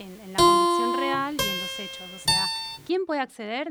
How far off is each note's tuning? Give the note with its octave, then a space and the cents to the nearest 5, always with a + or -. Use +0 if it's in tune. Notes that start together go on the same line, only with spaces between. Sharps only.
F4 -15
C5 +30
A5 +35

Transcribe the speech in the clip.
en, la convicción real y en los hechos. O sea, ¿quién puede acceder?